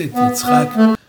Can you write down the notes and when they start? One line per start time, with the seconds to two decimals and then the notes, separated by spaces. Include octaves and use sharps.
0.15 B3
0.45 B3
0.76 A3